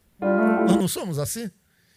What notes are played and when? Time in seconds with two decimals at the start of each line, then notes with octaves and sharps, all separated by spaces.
0.22 G3 D4 F4
0.40 A3
0.48 A4
0.57 E4 G4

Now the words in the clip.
Nós não somos assim?